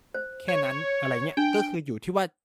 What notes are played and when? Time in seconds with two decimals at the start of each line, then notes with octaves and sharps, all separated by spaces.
0.14 C5
0.48 C#5
1.37 D4 G5